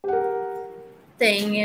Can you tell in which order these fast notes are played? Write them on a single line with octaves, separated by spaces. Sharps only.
G4 F#5 A#4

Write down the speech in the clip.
Tem.